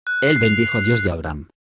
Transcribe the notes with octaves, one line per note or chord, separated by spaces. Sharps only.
F#6
C7
F7